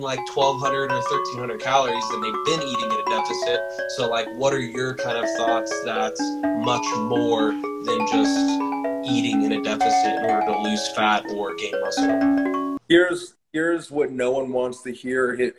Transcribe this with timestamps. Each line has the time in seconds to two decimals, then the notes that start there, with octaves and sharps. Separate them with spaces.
0.18 F#4 G#5
0.42 F#4 B5
0.65 C#5 C#6
0.90 C#5 B5
1.06 D6
1.13 F#4 C#6
1.38 F#4
1.62 C#5
1.86 C#5 A5
1.95 B5
2.03 C#6
2.10 F#4 D6
2.22 E6
2.34 F#4 D6
2.46 C#6
2.58 C#5
2.74 C#6
2.82 C#5
2.90 C#6
3.07 F#4 B5
3.18 G#5
3.30 F#4
3.42 E5
3.54 C#5
3.79 C#5 D5
4.03 C#5
4.27 E4
4.51 E4
4.75 G#4
4.99 C#5
5.11 D5
5.23 E4 E5
5.35 D5
5.47 E4 C#5
5.71 G#4 D5
5.96 B4
6.19 D4
6.43 D4 E5
6.64 G#4 B5
6.75 A5
6.86 C#6
6.92 B4 B5
7.16 D4
7.39 D4
7.64 G#4
7.88 B4 C#6
8.00 A5
8.12 C#4 G#5
8.24 D5
8.36 C#4 D5
8.48 A5
8.60 G#4 B5
8.72 G#5
8.84 B4 E5
9.08 C#4
9.33 C#4
9.56 G#4
9.81 C#5 F#5
9.92 F#5
10.04 E4 D5
10.17 D5
10.24 E5
10.29 E4 F#5
10.41 G#5
10.53 G#4 G#5
10.65 D5
10.77 C#5
11.01 E4
11.25 E4
11.49 G#4
11.73 B4 C#5
11.85 D5
11.97 C#4
12.03 D5
12.09 E5
12.21 C#4 D5
12.37 D5
12.45 F#4
12.54 C#6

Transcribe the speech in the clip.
like 1200 or 1300 calories and they've been eating at a deficit so like what are your kind of thoughts that's much more than just eating in a deficit in order to lose fat or gain muscle. Here's here's what no one wants to hear.